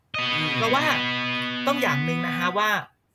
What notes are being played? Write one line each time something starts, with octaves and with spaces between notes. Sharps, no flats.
B3 D#5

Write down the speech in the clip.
อืมเพราะว่าต้องอย่างหนึ่งนะฮะว่า